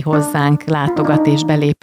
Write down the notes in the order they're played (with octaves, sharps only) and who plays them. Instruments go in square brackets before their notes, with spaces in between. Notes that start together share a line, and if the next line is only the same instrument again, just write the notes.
[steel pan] D4
F4
D#4
D4
D#4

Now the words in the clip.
hozzánk látogat és belép